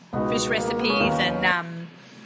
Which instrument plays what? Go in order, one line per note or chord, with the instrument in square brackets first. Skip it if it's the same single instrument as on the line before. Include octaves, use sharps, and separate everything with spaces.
[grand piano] C#2 B2 G#3 D#4 F#4 [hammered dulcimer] B3
[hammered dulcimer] A#3
A#3
B3
C#4
[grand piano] D#2 D#3 A#3 F4 A#4 [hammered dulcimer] D#4